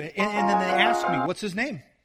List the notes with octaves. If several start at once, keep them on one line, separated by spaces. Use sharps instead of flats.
G#3 C6
C#4 F4 A#5
G#3 G#5
C#4 F4 F#5
G#3 F5
C4 F4 F5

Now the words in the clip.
And, and, then they ask me, What's his name?